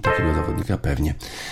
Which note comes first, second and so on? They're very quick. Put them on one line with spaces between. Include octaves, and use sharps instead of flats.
C5 A4 D#5